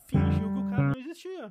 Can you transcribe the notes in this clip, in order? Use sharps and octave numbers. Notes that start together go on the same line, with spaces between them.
F2 D3 G3
C#3